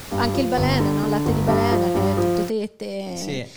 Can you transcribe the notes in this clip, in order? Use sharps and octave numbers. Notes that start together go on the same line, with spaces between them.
G2
F3
G1
D3
D3
G1
G2
F3
G2
F3